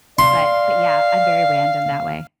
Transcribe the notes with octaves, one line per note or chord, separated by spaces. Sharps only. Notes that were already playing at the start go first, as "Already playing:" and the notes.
D5 F5 C6